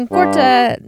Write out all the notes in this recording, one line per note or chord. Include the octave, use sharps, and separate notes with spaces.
G2 G4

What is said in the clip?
een kort eh,